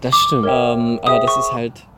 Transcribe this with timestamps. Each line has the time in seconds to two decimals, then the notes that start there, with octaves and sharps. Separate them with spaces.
0.13 D6
0.43 A#4 C#5 E5 G5
1.07 G#4 C5 E5 G5 D#6
1.28 C#6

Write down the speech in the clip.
Das stimmt. Ähm, aber das ist halt,